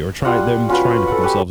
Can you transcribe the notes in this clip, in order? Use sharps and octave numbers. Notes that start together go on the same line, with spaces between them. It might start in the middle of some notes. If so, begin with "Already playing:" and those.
G3 F4 F#5
C#4 F4 F#4 B4
A4 F#5
G4 B4 F#5 A5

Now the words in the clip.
or trying them trying to put themselves